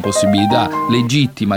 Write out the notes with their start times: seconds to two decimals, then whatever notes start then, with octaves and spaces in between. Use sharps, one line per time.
0.04 C5
0.15 D#5
0.26 F5
0.38 G5
0.50 D#3 A#5
0.73 C6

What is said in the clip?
possibilità legittima